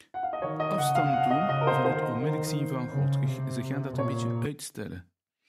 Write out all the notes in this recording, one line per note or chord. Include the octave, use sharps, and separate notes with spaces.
F#5
F5
D#5
D#3 C#5
D#5
C#3 F#5
F5
C3 F#5
D#5
C#3 D#5
A#4
C5
D#3 C5
D#3
C#3
C3
A#2 C#5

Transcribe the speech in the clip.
afstand doen van het onmiddellijk zien van God. Ze gaan dat een beetje uitstellen.